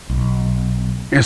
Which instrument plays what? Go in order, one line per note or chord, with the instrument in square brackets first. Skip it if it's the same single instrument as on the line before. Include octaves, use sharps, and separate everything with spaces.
[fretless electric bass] B1